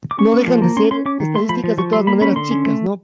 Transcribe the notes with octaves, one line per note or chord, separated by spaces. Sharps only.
D6
C#4 C#6
A#3
F3
A#3
C#4 C6
C#4 C6
C#4 D6
D#3
A3 C6
F3 B5
F3
F3 C#6
G3 C6
A#3 B5
C#4 B5
D3 C6
C#4
A3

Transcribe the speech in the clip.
No dejan de ser estadísticas de todas maneras chicas, ¿no?